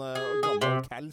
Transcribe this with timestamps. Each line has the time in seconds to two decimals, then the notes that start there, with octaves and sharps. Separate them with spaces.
0.15 G#4
0.43 G#4
0.61 C3